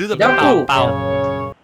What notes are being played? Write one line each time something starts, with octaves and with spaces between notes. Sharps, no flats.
G4 C5 G5
A#1 F#2 C#3 C#5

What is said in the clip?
你就爆爆。